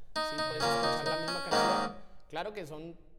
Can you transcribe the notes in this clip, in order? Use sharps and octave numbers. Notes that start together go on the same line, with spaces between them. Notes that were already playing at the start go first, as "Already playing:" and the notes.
D#4
D#4
A#2 A#3 C#4
D#4
D#4
C#4
G#2 D#3 A#3 C#4